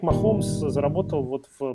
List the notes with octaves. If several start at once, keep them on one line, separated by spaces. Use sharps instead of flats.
G1 A#2 D#3 G3